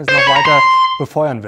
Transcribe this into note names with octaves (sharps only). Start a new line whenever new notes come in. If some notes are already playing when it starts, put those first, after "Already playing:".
C5
C#5
B5
A#5
C6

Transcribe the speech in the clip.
ist, noch weiter befeuern wird?